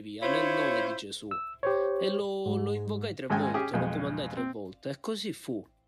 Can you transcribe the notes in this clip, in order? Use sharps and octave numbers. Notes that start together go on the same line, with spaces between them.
C#4 E4 F4 C5 C#5
E6
G4 C5 C#5
G#2
G#1 G#2 G#3 C#4 G5 G#5
C#4 G4 G#4
B1 F2 G#3
C4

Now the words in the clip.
via nel nome di Gesù. E lo, lo invocai tre volte, lo comandai tre volte, e così fu.